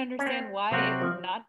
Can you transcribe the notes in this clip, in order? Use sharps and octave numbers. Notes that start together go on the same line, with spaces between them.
C#4
C4
C3 F#3 A#3 C4 F#4
F3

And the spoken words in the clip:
understand why it would not